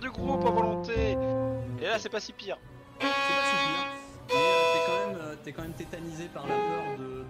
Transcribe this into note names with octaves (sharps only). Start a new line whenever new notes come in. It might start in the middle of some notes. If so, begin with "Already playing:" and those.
G1 F3
D#2 A#2 C4
C#4
B4 E5
G#4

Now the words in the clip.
du groupe en volonté Et là c'est pas si pire. C'est pas si pire, mais euh, t'es quand même, euh, t'es quand même tétanisé par la peur de,